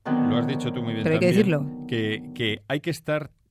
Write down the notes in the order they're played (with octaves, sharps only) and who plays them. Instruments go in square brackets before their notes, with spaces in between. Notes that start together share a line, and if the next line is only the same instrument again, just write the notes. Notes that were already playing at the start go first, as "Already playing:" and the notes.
[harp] B2 D3 D#3 F#3 B3 C4